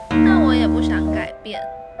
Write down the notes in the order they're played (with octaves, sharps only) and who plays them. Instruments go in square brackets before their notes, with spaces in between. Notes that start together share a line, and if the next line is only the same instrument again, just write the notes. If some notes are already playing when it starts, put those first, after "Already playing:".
[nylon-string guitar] D#2